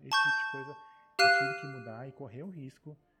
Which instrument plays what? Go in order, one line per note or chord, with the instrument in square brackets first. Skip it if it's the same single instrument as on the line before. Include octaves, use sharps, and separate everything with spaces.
[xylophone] A5 C#6 G6
G4 F5 F6 F#6 C7 D#7